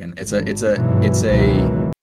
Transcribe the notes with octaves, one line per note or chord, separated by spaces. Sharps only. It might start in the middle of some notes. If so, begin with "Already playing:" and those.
G#1
G#1 G2 B2 E3 F#3
G#1 C#2 B2 D#3 E3 F#3